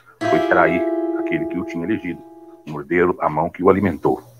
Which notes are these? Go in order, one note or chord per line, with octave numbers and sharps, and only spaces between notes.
E4 F4 G4 G#4 E5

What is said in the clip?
foi trair aquele que o tinha elegido, morder a mão que o alimentou.